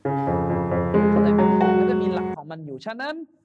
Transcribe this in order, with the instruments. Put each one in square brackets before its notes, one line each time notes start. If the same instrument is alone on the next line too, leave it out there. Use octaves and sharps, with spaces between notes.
[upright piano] C#3
F2
F2
F2
G#3
G#3
F#3
F#4